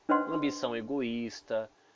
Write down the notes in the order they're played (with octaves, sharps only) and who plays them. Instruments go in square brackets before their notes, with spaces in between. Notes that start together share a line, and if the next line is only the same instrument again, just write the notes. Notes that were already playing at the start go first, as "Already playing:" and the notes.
[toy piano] D4 B4 C5 D#5 F#5 C6